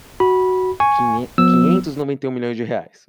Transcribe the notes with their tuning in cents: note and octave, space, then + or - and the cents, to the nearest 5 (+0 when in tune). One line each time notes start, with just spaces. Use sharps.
F#4 +5 B5 -15
G#5 +0 C#6 +0
F3 +40 B3 +0 E6 +0